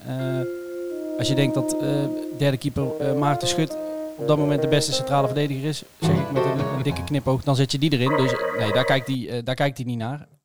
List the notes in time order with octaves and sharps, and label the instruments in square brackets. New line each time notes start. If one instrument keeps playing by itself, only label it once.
[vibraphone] F4 C5
[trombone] D#4
[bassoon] D#3
D3
F4
F3
D#4
A#2
F#2
D#3
C4
G#3
[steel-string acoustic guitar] G2 A#2 E3 F3 F#4 A4
D4 E4 B4
F#4 G4 A4 C5 D#5 E5
D3 E3 G#4 A#4 C#5
F2 G#5
[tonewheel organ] A#4 C5 C#5 D#5 B5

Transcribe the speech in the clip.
Eh, als je denkt dat eh, derde keeper Maarten Schut op dat moment de beste centrale verdediger is, zeg ik met een, dikke knipoog, dan zet je die erin. Dus nee, daar, kijkt hij, daar kijkt hij niet naar.